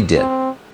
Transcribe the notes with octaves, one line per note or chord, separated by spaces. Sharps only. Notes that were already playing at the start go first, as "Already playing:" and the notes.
C4